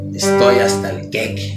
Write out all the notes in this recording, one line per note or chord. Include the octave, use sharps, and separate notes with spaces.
G3